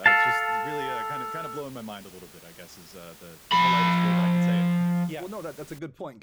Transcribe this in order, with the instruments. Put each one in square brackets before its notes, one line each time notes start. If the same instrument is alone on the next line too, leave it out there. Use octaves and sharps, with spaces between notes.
[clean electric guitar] A4 F5 A5
[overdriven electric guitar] F3 B5